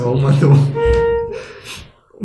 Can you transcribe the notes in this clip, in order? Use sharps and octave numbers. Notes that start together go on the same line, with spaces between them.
A#4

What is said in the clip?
в Алмату. У